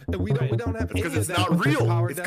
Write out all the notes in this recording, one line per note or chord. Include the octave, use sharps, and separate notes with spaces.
F2
F#2
C#3
C3
A#2
F#2
F2
F#2
G#2
G#2
F3
C#3
A#2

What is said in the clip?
and we don't Right. we don't have It's any 'cause of it's not real. power It's death.